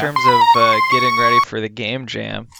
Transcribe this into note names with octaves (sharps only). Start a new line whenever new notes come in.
C6
B5
A#5
C#6
C6
C#6